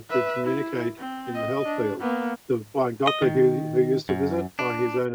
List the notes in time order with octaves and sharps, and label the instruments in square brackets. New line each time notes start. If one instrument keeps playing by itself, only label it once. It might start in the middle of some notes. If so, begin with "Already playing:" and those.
[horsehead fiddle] B4 E5
E4
C4
D#5
D4
A#3 B3
[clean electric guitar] D#5
D#3
F#2
D4